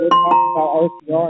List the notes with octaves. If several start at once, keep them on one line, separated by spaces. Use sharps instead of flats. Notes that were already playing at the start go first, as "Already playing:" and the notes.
Already playing: C5
F4 C6
F4 A#5